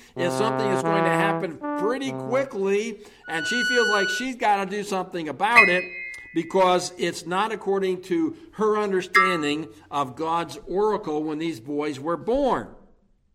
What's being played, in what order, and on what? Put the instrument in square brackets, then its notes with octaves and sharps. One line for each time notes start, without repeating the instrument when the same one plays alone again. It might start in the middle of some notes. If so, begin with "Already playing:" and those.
[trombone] C3
E3
D4
C3
[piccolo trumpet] F#6
[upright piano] B6 C7 D#7
[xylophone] D6 E6 G#6 A#6 C7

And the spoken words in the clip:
It's something that's going to happen pretty quickly, and she feels like she's got to do something about it because it's not according to her understanding of God's oracle when these boys were born.